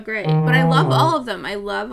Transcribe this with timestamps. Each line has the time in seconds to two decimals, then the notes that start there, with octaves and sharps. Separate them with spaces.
0.25 D#3
0.41 D#3
0.56 E3
0.72 D#3
0.88 C3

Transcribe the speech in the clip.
great. But I love all of them. I love